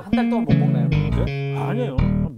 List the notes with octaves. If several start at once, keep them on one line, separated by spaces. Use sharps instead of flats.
A#3
C#3 E3 F#3 A3
G1 D3 D#3
A#1
C#3
D#1 G3